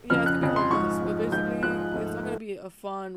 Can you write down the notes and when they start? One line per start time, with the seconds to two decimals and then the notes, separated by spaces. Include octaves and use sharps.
0.10 F2 C#3 F3 F6
0.26 F#6
0.41 F2 C#3 F3
0.56 C6
0.71 G#2 F3 G#3 C#6
1.02 G#2 F3 G#3
1.32 G#2 F3 G#3 G6
1.62 G#2 F3 G#3 F#6
1.93 G#2 F3 A3
2.23 A3